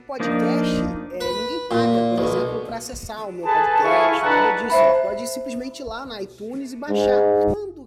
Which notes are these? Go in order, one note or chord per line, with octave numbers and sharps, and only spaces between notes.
F3 A#3 D4 D#4
B4
A#2
B1
G#4 A4 B4 A5
E4 G#4 A4 E5 F5 C#6
D4 D#4 B4 F#5 A5 A#5
C5 E5 B5
G#2